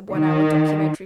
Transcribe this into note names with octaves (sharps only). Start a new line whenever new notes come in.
D#3